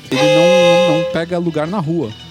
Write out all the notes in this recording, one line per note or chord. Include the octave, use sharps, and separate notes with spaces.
G#4 C5